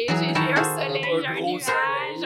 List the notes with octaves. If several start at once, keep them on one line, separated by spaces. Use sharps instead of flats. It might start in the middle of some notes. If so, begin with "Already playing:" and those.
E3 F#3 G#4
D#3 E4 C#5 A5 A#5
F#4 G#4 A4 C5 F5
B5
G#4 A#4 C5 F#5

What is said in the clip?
j'ai- un soleil, Un- un nuage, soleil.